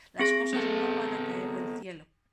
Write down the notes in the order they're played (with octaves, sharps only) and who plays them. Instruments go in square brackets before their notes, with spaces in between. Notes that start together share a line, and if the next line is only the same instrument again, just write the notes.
[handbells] C4 G#4 A#6
[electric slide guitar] B3 A4